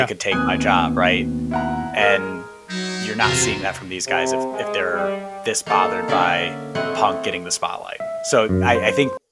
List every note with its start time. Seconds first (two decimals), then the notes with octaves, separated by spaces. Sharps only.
0.32 D#2 B2 C4 G#5 D#6 F#6
1.51 E4 F#5 A#5
1.97 G#3 A#4
2.69 F#3 D#4 E4
3.21 E2 C3 F4 F#4 A#4 C5
4.07 C3
4.51 G#3
4.93 G3
5.66 A#3 D#4 F4 A4
6.08 D3 C#4 D5 E5 G#5
6.75 A3 C4 E4 D#5 F#5
6.95 A3
8.00 E5
8.49 F#2
8.75 C5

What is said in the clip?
Yeah. could take my job, right? And you're not seeing that from these guys if if they're this bothered by Punk getting the spotlight. So I, I think